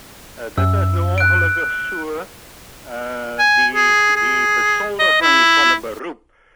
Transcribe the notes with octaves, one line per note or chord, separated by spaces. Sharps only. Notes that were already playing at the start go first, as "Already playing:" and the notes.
F#2 E6
F#6 D7
G#5
G#4
G#4
D#5
E4